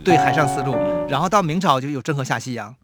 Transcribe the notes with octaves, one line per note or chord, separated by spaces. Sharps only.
C#3 F#4 F#5
C#3 F#4 F#5
F#3 D4 D5